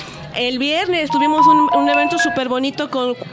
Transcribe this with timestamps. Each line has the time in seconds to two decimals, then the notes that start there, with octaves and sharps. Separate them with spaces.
1.10 A#5
1.38 B5
1.72 F5
1.94 E7
2.19 G#6